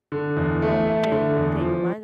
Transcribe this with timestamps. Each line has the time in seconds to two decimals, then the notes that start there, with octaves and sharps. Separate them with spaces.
0.12 D3
0.37 E2
0.62 A3
0.87 E4
1.12 D3
1.37 E2
1.61 F3